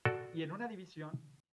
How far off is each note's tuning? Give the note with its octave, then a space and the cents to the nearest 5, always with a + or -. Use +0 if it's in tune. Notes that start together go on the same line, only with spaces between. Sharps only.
F#4 +0 A4 +0 D5 +0